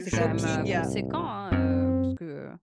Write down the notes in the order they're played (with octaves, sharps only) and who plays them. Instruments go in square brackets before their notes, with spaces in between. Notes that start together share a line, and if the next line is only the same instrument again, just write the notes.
[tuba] C2 [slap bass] A2
[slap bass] F#2 [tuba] C4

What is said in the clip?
c'est quand même conséquent, hein, parce que